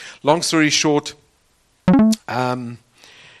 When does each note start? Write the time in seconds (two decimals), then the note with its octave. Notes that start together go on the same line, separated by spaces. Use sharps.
1.88 F#3
1.93 C#4
1.99 A3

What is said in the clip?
long story short, um,